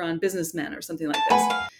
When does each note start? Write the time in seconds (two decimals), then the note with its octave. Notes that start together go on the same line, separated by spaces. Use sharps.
1.14 A5
1.30 B4 F#5 G#5 B5
1.50 F5